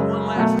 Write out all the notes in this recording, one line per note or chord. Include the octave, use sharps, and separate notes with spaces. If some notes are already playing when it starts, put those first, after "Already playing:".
Already playing: F#2 C#3 G#3 C#4
B2 F#3 A3